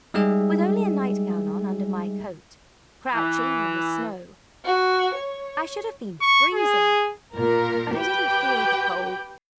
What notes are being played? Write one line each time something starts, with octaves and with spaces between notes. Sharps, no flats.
G3 G#3 D#4 G4 G#4 E5
E3
F#4
C#5
C#6
G#4
A#2 A#4
G4 B4 G5